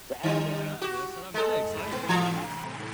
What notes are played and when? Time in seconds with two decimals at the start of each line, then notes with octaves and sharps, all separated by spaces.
0.23 D3 G3
0.81 F#4 G4
1.34 G#3 A4
1.92 B3
2.08 E3 F4